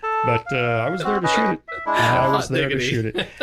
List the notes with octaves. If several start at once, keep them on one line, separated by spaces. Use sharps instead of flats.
A4 A5
F5
C4 F#4
C#4 B4 D#5
E5
G#3 D4 E4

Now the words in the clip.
But uh, I was there to shoot it. I was Hot there to shoot it.